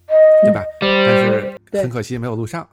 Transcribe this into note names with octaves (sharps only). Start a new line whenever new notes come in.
D#5
G3 C5